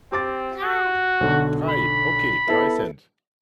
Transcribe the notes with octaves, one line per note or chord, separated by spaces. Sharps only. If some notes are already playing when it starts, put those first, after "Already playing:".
C4 G4 D6 A6
F#4
B1 D3
B5
B3 E4 A4